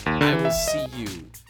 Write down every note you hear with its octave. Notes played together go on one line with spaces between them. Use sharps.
D#2
D3
E3
E5
D#5